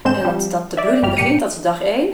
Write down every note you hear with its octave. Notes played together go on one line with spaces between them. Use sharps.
A1 D3 G#3 C4 G6 E7
F3 G3
D5 E5
G1 G3 G4 F6
A#2 G4 C#7 D#7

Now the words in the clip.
dat, dat de bloeding begint, dat is dag 1.